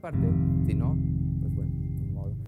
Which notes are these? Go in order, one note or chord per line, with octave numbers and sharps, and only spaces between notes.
G#1 F2 G#2 C3